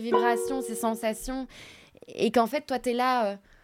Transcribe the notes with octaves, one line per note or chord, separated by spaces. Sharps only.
F#4 A#4 B5